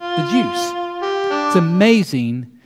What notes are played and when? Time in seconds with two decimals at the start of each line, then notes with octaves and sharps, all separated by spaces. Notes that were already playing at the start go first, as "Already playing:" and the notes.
Already playing: F4
1.03 G4
1.31 D4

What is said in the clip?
the Jews. It's amazing